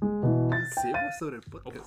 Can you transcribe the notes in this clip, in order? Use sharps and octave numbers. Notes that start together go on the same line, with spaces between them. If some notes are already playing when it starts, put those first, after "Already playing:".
G#3
B2 E3
A6
G5
F5 A6 D#7